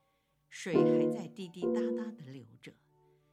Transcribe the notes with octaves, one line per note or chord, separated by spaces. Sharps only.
D#3 A#3 F4 B4
A#3 F4 B4